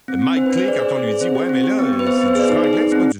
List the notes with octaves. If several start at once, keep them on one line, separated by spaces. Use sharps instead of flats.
C4
C4
D4 C5
B4
D4
C5
G#4 D5
G#4 D5
G#4
G#4
C4 C5
G4
C4
G4
B3
B3
B4
B3 C5
B4
B3
C5
G#4 D5
D#4
G#4
D#4
C4